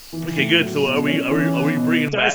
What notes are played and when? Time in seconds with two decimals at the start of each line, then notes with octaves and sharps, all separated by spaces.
0.13 E3
0.37 A2
0.60 F#3
0.84 B2
1.07 C#4
1.30 E3
1.54 B3
1.76 B2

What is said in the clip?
Okay, good. So are we are we are we bringing Did I back?